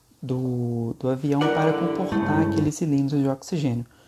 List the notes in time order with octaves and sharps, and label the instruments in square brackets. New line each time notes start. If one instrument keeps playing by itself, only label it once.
[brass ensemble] G2 D3 [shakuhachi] E4 [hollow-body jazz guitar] A#4 D5 F#5
[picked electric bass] G2 G#3 [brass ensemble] C#3 A4 [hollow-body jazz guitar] A3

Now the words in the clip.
do, do avião para comportar aqueles cilindros de oxigênio.